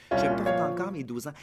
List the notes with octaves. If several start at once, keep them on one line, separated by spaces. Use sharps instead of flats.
C2 C#4 F4
A#2
F3 C#5 F5